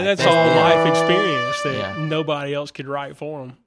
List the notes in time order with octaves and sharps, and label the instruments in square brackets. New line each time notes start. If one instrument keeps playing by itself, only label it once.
[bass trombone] E3 [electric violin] C5
[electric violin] D5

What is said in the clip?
that's, all them. life experience that Yeah. nobody else could write for them.